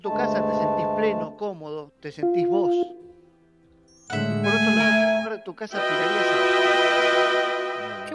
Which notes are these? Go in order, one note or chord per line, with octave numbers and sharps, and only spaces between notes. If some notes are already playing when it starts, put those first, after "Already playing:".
D2 G2 G#3 A3 A5
F4
A2 D3 G#3 E5 F#5
A3 G#5
E4 A#4
F4 F#4 B4 D#5 E5 G5